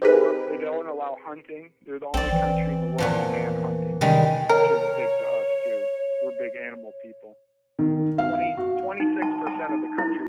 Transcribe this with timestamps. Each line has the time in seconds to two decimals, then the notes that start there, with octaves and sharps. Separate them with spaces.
0.02 C4 D#4 G4 G#4 A#4 B4
2.14 A#1 C4 D5
2.32 E3
2.98 E2 A#2 F3
4.01 C3 D#3 G3 G#3
4.49 A#4 C#5
7.79 D#3
8.18 F5
8.57 F#4
9.00 D#4
9.22 A5
9.47 A5
9.69 D#4
9.98 E4